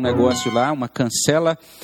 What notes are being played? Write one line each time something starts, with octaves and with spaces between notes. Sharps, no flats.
F#2 B2
F#5 C6